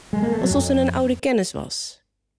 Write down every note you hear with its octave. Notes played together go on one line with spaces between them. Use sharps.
G#3
A#3
A3
F#3
F2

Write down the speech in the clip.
alsof ze een oude kennis was.